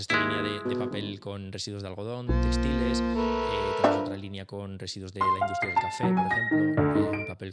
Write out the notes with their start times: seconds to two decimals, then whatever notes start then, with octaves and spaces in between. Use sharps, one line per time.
0.10 D#2 G#3 E4
0.65 B2
0.90 G1
2.29 B1 F3 A#3
3.15 A3 A#4 B4
3.84 F3 D4 E5
5.21 C6
5.41 F5
5.62 C7
5.76 A5
6.03 F#3
6.17 G#5
6.31 A#6
6.51 D#3
6.77 D2
6.95 G#2
7.13 D7